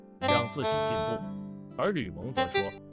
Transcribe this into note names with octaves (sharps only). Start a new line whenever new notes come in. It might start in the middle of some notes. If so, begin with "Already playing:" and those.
C4
D4
A3
C4
G4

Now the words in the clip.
让自己进步。而吕蒙则说